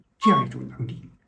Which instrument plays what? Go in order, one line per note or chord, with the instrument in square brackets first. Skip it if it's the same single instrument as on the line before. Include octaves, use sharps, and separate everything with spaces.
[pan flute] C#6